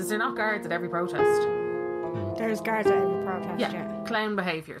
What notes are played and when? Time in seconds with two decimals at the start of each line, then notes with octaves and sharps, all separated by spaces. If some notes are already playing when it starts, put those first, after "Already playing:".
Already playing: A#2 F3
0.08 A#3
0.36 A#3
0.64 A#2
0.91 F3
1.19 F3 G#4
1.46 F3
1.75 F3
2.03 E3
2.30 G#2
2.57 G#3
2.85 C4 G4
3.13 G#2
3.40 E3
3.68 E3